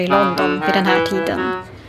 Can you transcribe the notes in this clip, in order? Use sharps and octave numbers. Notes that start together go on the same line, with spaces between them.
C#3
D3
D#3
E3
E3
F#3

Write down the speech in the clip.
i London vid den här tiden.